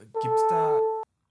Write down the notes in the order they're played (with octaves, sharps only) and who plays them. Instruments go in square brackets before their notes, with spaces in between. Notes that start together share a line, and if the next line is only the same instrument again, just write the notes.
[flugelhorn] A4